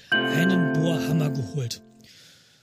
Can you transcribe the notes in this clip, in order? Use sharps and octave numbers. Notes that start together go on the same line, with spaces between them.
C3 A3 F4 G6 F#7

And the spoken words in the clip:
einen Bohrhammer geholt.